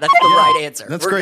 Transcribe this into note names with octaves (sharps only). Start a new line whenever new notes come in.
C#6
F5
C6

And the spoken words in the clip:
That's the Yeah, right answer. that's We're great.